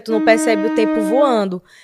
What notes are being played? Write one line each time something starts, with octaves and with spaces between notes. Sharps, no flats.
D#4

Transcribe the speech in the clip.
tu não percebe o tempo voando.